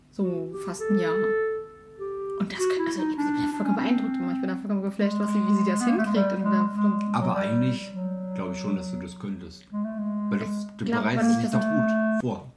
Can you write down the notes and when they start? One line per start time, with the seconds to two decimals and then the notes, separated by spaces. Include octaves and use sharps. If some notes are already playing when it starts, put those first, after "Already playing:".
0.21 F#4
0.50 G4
0.80 A4
1.99 G4
2.58 F#4
2.78 E4
2.98 D#4
3.18 D4
3.52 D4
3.65 C#4
3.78 C4
4.96 G#3
5.80 B3
5.89 A#3
5.98 A3
6.06 G#3
6.15 G3
6.45 G#3
6.75 G#3
7.21 F#3
7.34 G3
7.93 F#3
9.72 G#3
9.85 A3
9.99 G#3
10.91 A3
11.20 A#3
11.50 A3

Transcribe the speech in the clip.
So fast ein Jahr. Und das, also ich bin da vollkommen beeindruckt immer. Ich bin da vollkommen geflasht, was wie sie das hinkriegt. Und Aber eigentlich glaube ich schon, dass du das könntest. Weil du, Ich du bereitest dich doch gut vor.